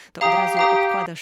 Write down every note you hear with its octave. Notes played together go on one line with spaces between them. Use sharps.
G4 F5 A#5 D#6
G4 F5 A#5 D#6